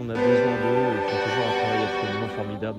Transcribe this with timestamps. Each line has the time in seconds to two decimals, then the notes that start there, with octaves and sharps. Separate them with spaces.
0.15 G3 B3 B4 C5 A5
1.08 F#4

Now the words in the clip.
on a besoin d'eux. Ils font toujours un travail absolument formidable.